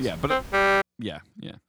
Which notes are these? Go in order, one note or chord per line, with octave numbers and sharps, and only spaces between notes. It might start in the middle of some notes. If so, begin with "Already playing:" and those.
C4
G3